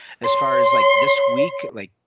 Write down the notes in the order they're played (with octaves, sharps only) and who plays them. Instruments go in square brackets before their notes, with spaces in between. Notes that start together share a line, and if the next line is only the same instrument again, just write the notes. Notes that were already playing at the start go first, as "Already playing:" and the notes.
[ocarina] C#5 [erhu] C6